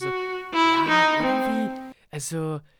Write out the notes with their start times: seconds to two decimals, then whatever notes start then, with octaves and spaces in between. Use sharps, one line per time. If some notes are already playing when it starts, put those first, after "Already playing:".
Already playing: F#4
0.54 E4
0.89 D#4
1.23 C4